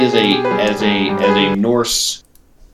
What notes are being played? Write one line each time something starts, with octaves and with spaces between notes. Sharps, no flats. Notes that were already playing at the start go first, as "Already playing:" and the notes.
Already playing: B2 G#4
G#4
B2
G4
B4
G3 G#4
G#2 G#4
G2 G4
B4
G#4
D3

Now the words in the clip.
as a as a as a Norse